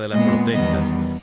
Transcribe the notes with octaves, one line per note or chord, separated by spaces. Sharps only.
A#2 G#3 B3 D#5
E2 D#3 G3 B3 D#5